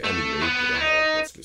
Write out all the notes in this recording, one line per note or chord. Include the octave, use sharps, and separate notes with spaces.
A3
B3
E4
D#4